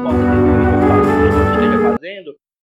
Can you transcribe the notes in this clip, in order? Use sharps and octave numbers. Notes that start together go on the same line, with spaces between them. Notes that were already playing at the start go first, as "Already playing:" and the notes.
Already playing: B3
G2 F#4
G2
G2
G2
G2 G#4
A3 G#4
A4
G2
A4
G2
A#3 G#4